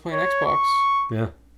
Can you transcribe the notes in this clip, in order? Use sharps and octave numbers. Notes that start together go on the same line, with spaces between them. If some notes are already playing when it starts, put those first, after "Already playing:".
C#5
C#6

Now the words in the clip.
playing Xbox. Yeah.